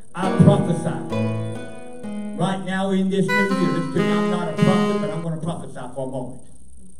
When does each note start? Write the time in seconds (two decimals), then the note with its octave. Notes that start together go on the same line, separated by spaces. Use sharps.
0.22 E3 A#3 D4 D#4 F#4
1.10 A2 B4
1.55 B3
2.03 G#3
3.29 B4
3.50 C4
3.98 G#3
4.58 G#3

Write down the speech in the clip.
I prophesy right now in this new year. Listen to me. I'm not a prophet, but I'm going to prophesy for a moment.